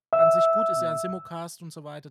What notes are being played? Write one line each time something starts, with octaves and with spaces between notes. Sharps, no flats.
E5 E6